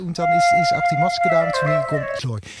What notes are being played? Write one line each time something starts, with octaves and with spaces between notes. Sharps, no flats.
F5
F5
E5
D5
C5
E5
D#5
D5
C#5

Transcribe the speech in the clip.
Und dann ist, ist auch die Maskedame zu mir gekommen. Eloy,